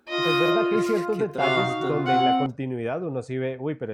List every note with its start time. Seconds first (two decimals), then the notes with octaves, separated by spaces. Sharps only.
0.08 F4 D#5
1.39 F#4 F5
1.56 D#4
1.81 F#4
1.89 F4
2.06 C4 F#5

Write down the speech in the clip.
es verdad que hay ciertos detalles donde en la continuidad uno sí ve, uy, pero